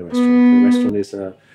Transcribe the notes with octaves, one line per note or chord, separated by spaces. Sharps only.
B3